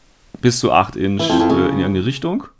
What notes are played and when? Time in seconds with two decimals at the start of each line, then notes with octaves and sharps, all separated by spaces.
1.19 E3
1.29 F2
1.40 F2
1.50 C#3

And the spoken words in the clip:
bis zu 8 Inch äh, in irgendeine Richtung.